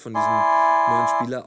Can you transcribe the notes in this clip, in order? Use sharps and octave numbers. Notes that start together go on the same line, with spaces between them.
E4 D5 G#5 C6